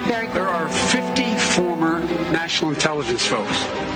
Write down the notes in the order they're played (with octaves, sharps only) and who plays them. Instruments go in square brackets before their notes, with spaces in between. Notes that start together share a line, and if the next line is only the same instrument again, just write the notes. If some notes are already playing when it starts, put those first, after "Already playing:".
[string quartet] F#3 A3 B3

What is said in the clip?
There are 50 former national intelligence folks